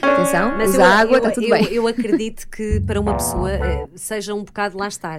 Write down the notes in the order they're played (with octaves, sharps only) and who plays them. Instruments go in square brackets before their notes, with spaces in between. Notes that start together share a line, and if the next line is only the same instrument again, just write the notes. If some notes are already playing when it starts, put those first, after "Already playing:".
[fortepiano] C#4 D4
[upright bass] C#2 F#2
[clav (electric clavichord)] E2 A#2
[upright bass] C#2 F#2
[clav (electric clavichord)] A4 B4 F#5